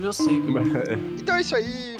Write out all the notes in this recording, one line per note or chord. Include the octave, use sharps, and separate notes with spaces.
D#4
D3 D4
D3
D4 D#4
F3
D3 F4
A#3
A#3
F3
A#3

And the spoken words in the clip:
já sei que. Então é isso aí,